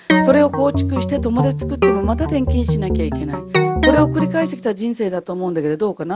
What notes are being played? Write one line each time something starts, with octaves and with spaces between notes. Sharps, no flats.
F#3 D#4 D#5
F#2
D#3
F#2
F#3
D#2
D3
D#2
F#3 G4 G5
D#2
D3
D#2
D#3
D2
C3
F#3
D#3 F#4 F#5
D2
D#4 D#5
C3
F#3
F#3